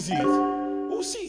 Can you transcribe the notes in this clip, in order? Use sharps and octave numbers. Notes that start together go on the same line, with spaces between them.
D4 G4 C5 F#5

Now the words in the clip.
see it? We'll see